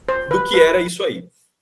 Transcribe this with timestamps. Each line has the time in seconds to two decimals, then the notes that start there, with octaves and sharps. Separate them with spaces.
0.09 C5
0.31 B4
0.54 B4